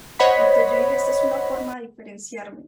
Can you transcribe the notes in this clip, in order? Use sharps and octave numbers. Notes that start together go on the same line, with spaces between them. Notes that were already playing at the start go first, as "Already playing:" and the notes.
C5 C#5 D#5 F#5 B5 B6